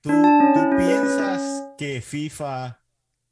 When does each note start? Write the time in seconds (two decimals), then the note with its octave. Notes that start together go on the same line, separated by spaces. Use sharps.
0.09 D4
0.24 A5
0.40 C#4
0.56 E4
0.72 C#4
0.87 B4
1.03 C#4
1.20 C#4